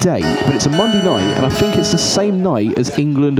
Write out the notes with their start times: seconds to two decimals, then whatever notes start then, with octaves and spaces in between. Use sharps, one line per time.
0.21 A#1 F#2 F#4 G#4 A#5 F#6
0.73 G#3 A3 F#6
1.18 G#2 C#3
1.50 G#4 E5 F#6
1.99 B2 C#4 D#4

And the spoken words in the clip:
date, but it's a Monday night, and I think it's the same night as England